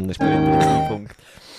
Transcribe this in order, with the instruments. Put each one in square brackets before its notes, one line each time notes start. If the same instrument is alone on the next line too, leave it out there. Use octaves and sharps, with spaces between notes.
[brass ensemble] D#2 G#2 D#3 [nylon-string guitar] C#4 [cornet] G5